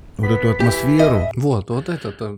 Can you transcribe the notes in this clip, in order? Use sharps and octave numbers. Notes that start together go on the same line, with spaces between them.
B3 B6
E3 G4
D#5 E5